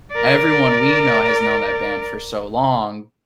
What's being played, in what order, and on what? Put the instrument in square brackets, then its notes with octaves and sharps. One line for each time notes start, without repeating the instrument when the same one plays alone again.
[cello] A#4 D5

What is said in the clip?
everyone we know has known that band for so long